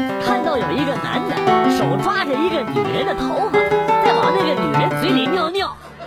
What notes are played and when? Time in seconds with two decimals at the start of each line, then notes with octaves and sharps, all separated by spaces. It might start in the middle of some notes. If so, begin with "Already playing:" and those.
Already playing: C4
0.09 G3
0.27 B3
0.44 B3
0.61 E3
0.78 E3
0.95 E3
1.13 B3
1.29 E3
1.37 G4
1.47 A3 F#4
1.64 C4
1.81 C#3
1.99 A3
2.15 A3
2.33 A3
2.51 A3
2.67 C#3
2.76 G#4
2.85 E3 G4
3.02 E3
3.20 C4
3.37 E3
3.54 G3 G#4
3.70 E3 G#4
3.88 G3 A4
4.05 E3 A#4
4.23 F#3 B4
4.40 F#3
4.57 A3
4.74 D3
4.91 D3
5.09 C4
5.26 F#3